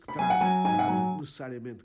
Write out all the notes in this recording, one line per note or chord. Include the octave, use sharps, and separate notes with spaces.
B5
F#3 G#5
F#5
F#3 G#5
G#2 G#5
F#5
F#3 G#5